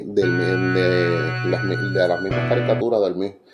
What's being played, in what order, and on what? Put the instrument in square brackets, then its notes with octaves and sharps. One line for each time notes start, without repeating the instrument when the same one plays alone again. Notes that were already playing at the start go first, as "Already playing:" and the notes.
[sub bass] B2 [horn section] F#3 [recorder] F#6
[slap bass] B2 [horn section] A3 D4 E4 [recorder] D5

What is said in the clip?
del, de, las, de las mismas caricaturas del,